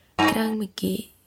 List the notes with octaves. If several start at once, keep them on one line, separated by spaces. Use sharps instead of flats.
G2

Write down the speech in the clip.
créanme que,